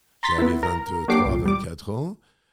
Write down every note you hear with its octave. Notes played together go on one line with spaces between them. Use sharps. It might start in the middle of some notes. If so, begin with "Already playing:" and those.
A#5 C6 A6 B6
B3 E4
A#4 A#5
F#3 A#3 D4 G4 D6 C7
C2 A#2
G3 D6